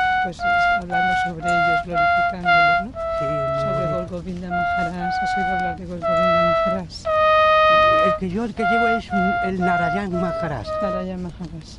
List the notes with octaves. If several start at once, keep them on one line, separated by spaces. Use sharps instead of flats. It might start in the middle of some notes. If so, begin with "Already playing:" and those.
Already playing: F#5
F5
F#5
F5
F5
F5
E5
F5
F#5
E5
D#5
F5
F5
F5
E5
D#5